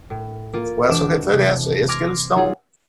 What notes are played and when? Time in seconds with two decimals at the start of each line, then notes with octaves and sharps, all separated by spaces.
0.10 A2
0.53 A#3 F4
0.89 E1 D6 E7
1.32 C3
1.88 C6 D6 F6 G#6 A#6 D7
2.36 F#3 D#4 F4 G#4